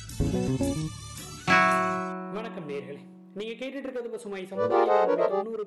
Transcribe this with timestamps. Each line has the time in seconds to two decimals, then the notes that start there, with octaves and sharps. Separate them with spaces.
0.20 A1 E2 A2 C#3
0.32 B2 F#3 G#3 B3
0.48 C3
0.59 A#1 F2 C#4
0.76 D#3
1.47 F#3 E4 F#4
4.57 A2 B4 D5
4.69 F4 G4 G#4 A#4 D5
4.87 G#4 A4 C5 D#5 F#5
5.06 D4 A#4 B4 C#5
5.18 A4 A#4 C5 C#5 D#5 E5
5.29 G4 G#4 D5